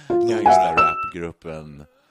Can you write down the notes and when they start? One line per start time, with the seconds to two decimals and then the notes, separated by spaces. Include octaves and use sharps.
0.10 F4
0.46 E5 F#5 G#5
0.77 E6 E7